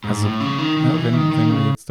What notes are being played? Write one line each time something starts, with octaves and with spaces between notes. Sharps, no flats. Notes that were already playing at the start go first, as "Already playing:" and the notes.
G#2
A2
C#3
D#3
D#3
E3
D#3
D#3
C#3